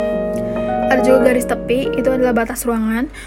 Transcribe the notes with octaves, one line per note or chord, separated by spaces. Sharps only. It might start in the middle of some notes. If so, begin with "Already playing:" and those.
Already playing: G#3 A#3 D#5
F#3
A#2
A#2 D#5
F#5
A#3 D#5
F#3 G#4
A#4
D#4 C#5
F#3
D#3
D#3 A#4
D#4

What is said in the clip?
ada juga garis tepi itu adalah batas ruangan.